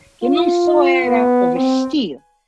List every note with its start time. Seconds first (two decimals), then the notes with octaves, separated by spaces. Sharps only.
0.23 F4
1.03 B3
1.55 C4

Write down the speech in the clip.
que não só era o vestir,